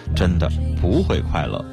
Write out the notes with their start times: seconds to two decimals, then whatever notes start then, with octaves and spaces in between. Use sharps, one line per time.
0.07 D#1 D#2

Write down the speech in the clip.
真的不会快乐。